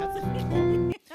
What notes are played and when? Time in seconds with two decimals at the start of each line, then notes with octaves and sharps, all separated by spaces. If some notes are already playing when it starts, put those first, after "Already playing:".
Already playing: G4
0.22 E2 B2 F#3
0.50 E4
0.55 F4